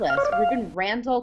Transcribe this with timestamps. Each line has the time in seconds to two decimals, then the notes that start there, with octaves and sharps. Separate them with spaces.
0.10 F5
0.17 C#5
0.25 D5
0.32 F5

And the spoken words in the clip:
list. Rueben Randle,